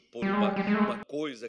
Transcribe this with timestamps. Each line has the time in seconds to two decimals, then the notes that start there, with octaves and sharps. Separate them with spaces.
0.22 G3
0.33 G#3
0.44 G3
0.56 G3
0.67 G#3
0.74 A3
0.79 G#3